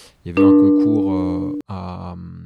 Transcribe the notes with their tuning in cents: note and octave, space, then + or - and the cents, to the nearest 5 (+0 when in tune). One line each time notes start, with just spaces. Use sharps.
D4 +0 A#4 +45